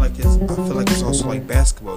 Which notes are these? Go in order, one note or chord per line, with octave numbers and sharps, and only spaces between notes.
F#3
G3
F3
F#3
G3
F#3
C#3
B2
C3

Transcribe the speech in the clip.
like it's. I feel like it's also like basketball.